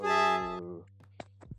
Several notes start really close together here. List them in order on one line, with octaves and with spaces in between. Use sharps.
G#4 A5 E5